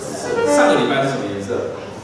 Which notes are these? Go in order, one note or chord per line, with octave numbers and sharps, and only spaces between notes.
B4
A#4
D4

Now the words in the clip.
上个礼拜是什么颜色？